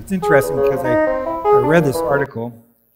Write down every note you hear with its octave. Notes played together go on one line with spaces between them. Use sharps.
G#4
E2
C#3
F3
D#4
C4
E4
G#4
D4
A#2
E3
F2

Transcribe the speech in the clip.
It's interesting because I, I read this article.